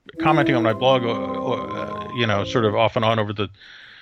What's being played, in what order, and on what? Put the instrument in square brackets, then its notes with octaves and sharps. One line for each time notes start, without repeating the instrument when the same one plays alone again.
[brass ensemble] D#4 B4 [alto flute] E4
[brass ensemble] G3 C4 [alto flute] C6
[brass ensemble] G#2
E3 C#4 C5